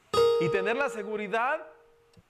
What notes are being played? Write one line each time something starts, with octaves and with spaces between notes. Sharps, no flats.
G#4 A#4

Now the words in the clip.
y tener la seguridad